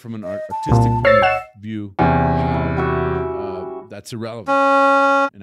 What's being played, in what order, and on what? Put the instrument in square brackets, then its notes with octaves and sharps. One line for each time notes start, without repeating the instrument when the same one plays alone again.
[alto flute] D#5
A5
[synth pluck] C2 A#2
[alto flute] C5 [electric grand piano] C#5 C7 [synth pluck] E6 A6
[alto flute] D#5 [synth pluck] F#5 E7
[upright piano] E2 C3 [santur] C#4
[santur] E4
G3 F#4 E5
[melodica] C#4